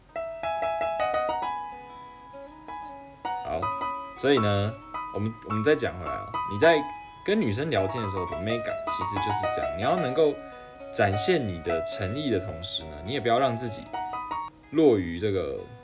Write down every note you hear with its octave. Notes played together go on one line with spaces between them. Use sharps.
E5
E5 G#5
E5 G#5
E5 G#5
D#5 F#5
D#5 F#5
F#5 A#5
G#5 B5
G#5 B5
F#5 A#5
B5 D#6
B5 D#6
C#6 E6
B5 D#6
C#6 E6
C#6 E6
B5 D#6
G#5 B5
E5 G#5
A#5 C#6
E6
B5 D#6
A#5 C#6
E5
D#5
E5
B5 D#6
A#5 C#6
G#5 B5
F#5 A#5
D#5 F#5
E5
F#5
E5
D#5 F#5
D#5 F#5
E5
E5 G#5
F#5 A#5
B5 D#6
A#5 C#6